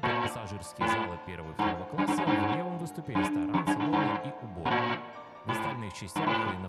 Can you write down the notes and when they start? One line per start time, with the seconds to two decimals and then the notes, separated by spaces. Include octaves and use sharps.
0.03 A2
0.81 G#2
1.59 G2
1.98 F#2
2.08 G2
2.18 F#2
2.27 G2
3.15 F#2
3.54 F2
3.67 F#2
3.80 G2
3.93 G2
4.65 A#2
4.71 A2
5.49 G#2
6.16 G2
6.27 G#2